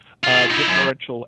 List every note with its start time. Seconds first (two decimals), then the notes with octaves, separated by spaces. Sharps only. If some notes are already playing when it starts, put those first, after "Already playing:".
0.23 F4 G#4
0.50 D#4 E4
0.68 F#2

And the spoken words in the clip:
Differential